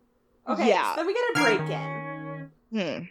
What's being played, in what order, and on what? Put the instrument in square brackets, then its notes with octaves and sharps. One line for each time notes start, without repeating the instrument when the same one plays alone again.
[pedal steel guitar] D3 E3 A#4 [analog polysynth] F6 G#6 C7
[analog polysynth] D#3 [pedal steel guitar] C#4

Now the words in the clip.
Okay, Yeah. so then we get a break in. Hmm.